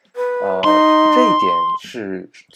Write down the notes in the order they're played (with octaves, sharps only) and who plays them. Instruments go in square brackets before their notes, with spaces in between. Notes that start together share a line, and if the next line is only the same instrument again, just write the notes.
[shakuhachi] B4
[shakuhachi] D#4 [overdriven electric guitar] C6